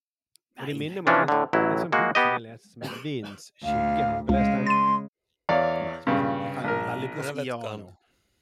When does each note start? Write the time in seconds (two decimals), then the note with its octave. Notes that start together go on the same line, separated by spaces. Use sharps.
1.07 E3 F3 C#4 D4
1.28 A2 D3
1.53 A1 F#3 E4
1.92 G#3 A#3 F#4
2.15 B3 G4 D#5
3.64 D2 F5
4.29 C#2 C#3 G#3 F5
4.67 C6 A6 D#7
5.49 E2 C#5 D5 F5
6.07 G2 C#3
6.64 A#1 A#4